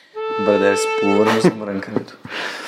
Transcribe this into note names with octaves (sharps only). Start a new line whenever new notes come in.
A4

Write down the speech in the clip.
Добре, да си поговорим за мрънкането.